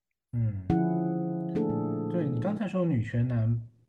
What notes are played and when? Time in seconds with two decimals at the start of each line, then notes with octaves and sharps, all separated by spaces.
0.70 D3 F3 C#4 E4 G#4 F#5
1.55 A3 A#3 D4 G#4 A4
1.70 A#2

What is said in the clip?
嗯，对你刚才说女权男